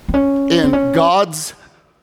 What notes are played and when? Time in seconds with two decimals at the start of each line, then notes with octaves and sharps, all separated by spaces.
0.08 C4
0.14 C#4
0.64 C4
0.73 C#4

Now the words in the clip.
in God's